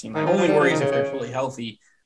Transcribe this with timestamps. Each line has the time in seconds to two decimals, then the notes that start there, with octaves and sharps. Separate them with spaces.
0.15 D#3
0.26 F3
0.37 F3
0.48 G3
0.59 F3
0.70 D#3
0.80 C#3
0.92 C#3